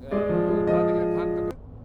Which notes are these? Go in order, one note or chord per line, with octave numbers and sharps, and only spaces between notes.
G#3 D5
F3
G#3
F3 D#5